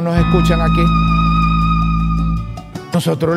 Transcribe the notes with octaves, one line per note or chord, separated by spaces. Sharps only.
A1 A#2 D#6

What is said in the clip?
nos escuchan aquí. Nosotros